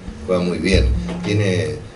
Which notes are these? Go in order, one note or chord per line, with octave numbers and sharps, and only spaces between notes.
A3
B1 G#2
F3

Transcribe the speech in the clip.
juega muy bien. Tiene,